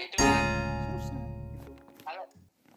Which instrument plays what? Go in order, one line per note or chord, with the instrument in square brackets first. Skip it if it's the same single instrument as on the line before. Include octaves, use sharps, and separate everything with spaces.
[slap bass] D1 C#2 C#3 [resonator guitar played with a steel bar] C#4 F4 G#4 [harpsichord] A#5